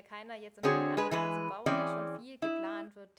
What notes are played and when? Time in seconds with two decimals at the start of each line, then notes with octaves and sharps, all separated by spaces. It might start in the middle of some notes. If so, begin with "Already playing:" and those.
0.63 D3 C4 F#4 G#4 C#5
0.97 G#3 G#4 B4
1.11 E3 G#3 B4
1.66 E3 C4 C#4 G#4 D5
2.42 E4